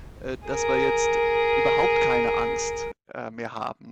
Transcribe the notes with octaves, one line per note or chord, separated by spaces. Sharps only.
G#4 A#4